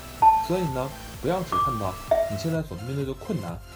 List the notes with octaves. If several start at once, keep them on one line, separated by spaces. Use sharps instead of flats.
A5
D6
E5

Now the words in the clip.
所以呢，不要只看到你现在所面对的困难